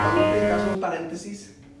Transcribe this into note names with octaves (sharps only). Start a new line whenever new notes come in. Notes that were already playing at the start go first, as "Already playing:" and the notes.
Already playing: G#2
D#4
G#3